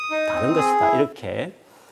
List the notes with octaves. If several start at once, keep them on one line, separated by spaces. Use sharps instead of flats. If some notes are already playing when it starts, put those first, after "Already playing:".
Already playing: D#6
D#4
C4
G#4
E4